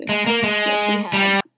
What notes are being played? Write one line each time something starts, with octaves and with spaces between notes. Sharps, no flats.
G#3
A#3
G#3
G3